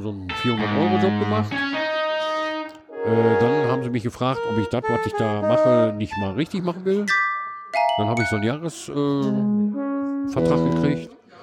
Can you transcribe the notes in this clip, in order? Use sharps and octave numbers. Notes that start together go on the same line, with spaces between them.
A4
G#2
C#4 G#5
D#4
C#4 D#4 F#4 G#4 A#4
A#4
A4
G#4
D#4
A5
D6 G6 A6 B6
E5 F5 G#5 A#5
F#7
F#6 C#7
G#3
C#4
E2 B4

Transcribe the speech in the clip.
so einen 400-Euro-Job gemacht. Äh, dann haben sie mich gefragt, ob ich das, was ich da mache, nicht mal richtig machen will. Dann habe ich so einen Jahresvertrag äh, gekriegt.